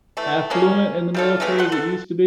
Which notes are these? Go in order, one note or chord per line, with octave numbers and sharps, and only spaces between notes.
E3 A3
G#3 A#3 C#4
G3 F4 A4
G#3 A3 B3 G4
F#5 C6
A4